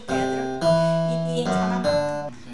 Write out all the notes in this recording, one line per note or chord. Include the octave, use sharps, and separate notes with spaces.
C3
E3
F#2
D3